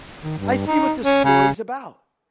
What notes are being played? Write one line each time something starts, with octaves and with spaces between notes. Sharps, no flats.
D#3
G2
D#4
C#4
C#3